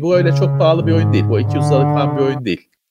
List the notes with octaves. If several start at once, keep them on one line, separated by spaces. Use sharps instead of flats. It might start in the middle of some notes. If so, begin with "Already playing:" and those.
C#3
G#2
D3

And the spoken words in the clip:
Bu öyle çok pahalı bir oyun değil. Bu 200 liralık falan bir oyun değil.